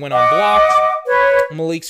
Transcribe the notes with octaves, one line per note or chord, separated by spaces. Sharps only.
D#5 F#5 D6
B4 C#5